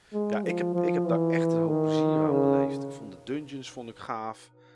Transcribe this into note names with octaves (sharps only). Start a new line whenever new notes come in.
G#3
F3
F3
E3
D#3
C#3